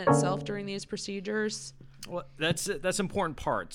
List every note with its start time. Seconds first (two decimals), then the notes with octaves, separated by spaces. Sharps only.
0.07 D3 A#3 C#4 A4 A#4 C#5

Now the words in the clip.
itself during these procedures? Well, that's that's important part.